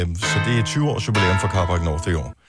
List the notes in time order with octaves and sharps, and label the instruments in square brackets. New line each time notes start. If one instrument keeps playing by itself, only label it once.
[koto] D#3 D#4 A4 C5 F#5
A#2 E4 A4 A#4 C#5 A5
E4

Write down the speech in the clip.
Øh, så det er 20 års jubilæum for Carpark North i år.